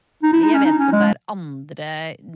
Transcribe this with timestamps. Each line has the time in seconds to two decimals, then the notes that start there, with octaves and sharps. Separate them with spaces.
0.23 D#4
0.33 E4
0.44 D#4
0.54 C#4
0.65 D#4
0.79 C#4
0.92 G#3